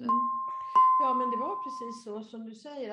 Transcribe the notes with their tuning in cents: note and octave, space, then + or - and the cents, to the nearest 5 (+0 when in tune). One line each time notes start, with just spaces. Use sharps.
C6 +15
C6 -20